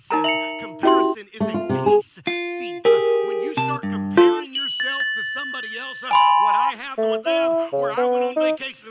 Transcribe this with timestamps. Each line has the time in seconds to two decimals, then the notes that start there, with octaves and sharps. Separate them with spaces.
0.10 D#4 A#4 A#5
0.24 E5 C#7 F7 F#7
0.83 C#4 E4 F#4 G4 E5 C6
1.40 A3
1.54 F4
1.69 C3
1.86 G#4
2.27 F4
2.85 G4 G#4 A#4
3.57 C3 A5
3.83 G2
4.17 F4 A4
4.55 F#7
4.80 A6
5.00 A6
6.11 G#5 B5 C6
6.98 A3
7.26 E4
7.72 C#3
7.97 B3
8.36 D#4